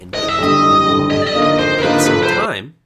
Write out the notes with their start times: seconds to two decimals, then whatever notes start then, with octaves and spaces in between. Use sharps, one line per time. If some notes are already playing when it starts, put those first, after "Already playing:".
0.14 F#1 D#5
0.28 E5
0.38 F2 D3 G3 D#5
0.62 F#1
0.86 F2 D3 G3
1.10 F2 D#5
1.22 D5
1.27 D#5
1.34 D3 F3 A#3 D#4
1.43 D#5
1.59 F2 C5
1.79 A#4
1.83 D3 F3 A#3 D#4 B4
2.07 B1 B4
2.23 C5